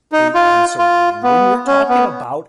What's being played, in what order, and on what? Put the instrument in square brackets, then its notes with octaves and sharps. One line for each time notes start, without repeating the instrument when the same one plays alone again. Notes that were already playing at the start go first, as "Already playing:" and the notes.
[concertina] D#4
F4
F4
B3
C#4
B3